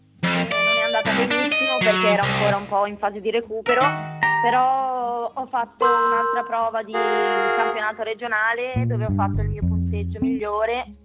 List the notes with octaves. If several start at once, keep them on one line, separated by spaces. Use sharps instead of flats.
F2
D5
C2
D4
D#5
F#3
C2
A#4 E5
D#3 F#4
G4 A#5
A#4 C6 E6 G6
F#4 G#4 A#4 F5
A#2
G2
G1
F2
C4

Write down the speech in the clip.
e non è andata benissimo perché ero ancora un po' in fase di recupero, però ho fatto un'altra prova di campionato regionale dove ho fatto il mio punteggio migliore